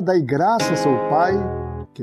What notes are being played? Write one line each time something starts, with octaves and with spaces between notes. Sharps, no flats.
D#3 E3 G#3 C4
E1 F#4 D#5